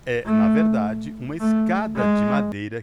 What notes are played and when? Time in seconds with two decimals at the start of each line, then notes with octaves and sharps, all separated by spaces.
0.26 A3
1.40 A3
1.96 G#3